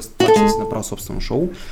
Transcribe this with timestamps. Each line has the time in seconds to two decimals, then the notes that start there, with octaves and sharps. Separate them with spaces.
0.20 F#4
0.28 A4
0.36 G#3